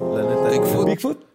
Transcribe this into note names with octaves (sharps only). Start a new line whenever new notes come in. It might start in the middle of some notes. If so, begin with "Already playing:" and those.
Already playing: F2 C3 F3 G#3
G#4
D#2 D#3 F#3